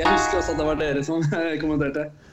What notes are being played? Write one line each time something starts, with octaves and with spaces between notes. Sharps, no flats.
D#4 F4 F#4 G#4